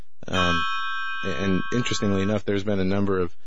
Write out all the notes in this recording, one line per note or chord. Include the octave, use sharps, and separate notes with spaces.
C#6 E6 G6 G#6 D#7 G7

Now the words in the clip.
Um, and interestingly enough, there's been a number of.